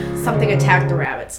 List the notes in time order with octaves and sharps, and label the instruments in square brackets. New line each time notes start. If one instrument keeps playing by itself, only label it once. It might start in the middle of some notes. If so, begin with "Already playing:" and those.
Already playing: [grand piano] C#2 C#3 F3
[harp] D#3
C#3
C3
C#3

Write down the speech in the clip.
something attacked the rabbits.